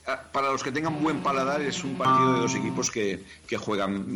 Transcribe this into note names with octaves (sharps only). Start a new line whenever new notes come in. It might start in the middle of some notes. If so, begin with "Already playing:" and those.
F3 F#3
C3 D6